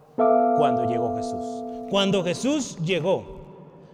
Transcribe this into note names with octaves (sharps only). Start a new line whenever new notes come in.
B3 A4 E5 F5 D6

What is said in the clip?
cuando llegó Jesús. Cuando Jesús llegó.